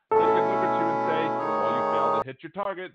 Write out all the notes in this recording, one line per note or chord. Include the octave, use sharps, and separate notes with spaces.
B2 A3 C#4 E4 A4
D#3 A3 D#4 G#4 C#5